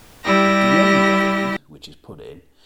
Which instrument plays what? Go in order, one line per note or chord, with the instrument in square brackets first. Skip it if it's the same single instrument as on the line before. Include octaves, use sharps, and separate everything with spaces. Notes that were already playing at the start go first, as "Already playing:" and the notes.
[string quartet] G3 E4 G4 A#6